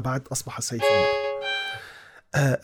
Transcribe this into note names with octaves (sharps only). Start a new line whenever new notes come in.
G#4 C#5
G5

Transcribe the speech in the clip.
بعد أصبح سيف عمر. آه